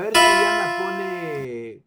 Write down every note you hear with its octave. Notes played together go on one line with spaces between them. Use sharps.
F4 E5 B5 C#6